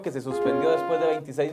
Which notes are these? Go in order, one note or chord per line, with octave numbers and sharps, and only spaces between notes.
F4 G#4
C#4